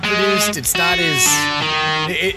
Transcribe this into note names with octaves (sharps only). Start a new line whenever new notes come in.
G#3
F#4
D3
D#3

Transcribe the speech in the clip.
produced. It's not as it,